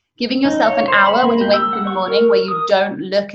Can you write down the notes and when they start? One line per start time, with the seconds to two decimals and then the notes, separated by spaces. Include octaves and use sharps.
0.45 D#4
0.65 C#5
0.88 C5
1.07 B5
1.23 A#3
1.41 G4
1.54 E6
1.73 F#5
1.87 C#6
2.08 A#4
2.48 D#6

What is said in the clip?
giving yourself an hour when you wake up in the morning where you don't look